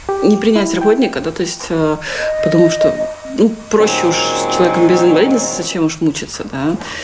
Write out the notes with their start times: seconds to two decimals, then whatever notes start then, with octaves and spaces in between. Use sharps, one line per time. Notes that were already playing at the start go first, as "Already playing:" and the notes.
0.09 G4
0.56 E4
0.81 G5
2.17 D#5
3.78 A#2 D#3 F#3 G#3 C4 C#4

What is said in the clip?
не принять работника, да, то есть э, подумав, что ну, проще уж с человеком без инвалидности, зачем уж мучиться, да.